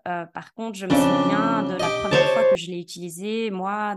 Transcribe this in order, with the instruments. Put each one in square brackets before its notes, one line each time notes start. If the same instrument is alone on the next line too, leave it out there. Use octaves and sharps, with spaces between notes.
[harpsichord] F2 C#3 [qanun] D4
[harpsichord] G4 D#5
[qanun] C5 C#5 A5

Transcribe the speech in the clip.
Euh, par contre, je me souviens de la première fois que je l'ai utilisé moi